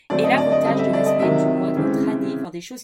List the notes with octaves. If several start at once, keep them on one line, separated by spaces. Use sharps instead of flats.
D3 F#3 A3 C4 D5
D#5
D5
D#5
D3 G3 C4 D#5
E5
D5
D#5
C3 D#3 F#3 E5
C#3 E3 G#3 C4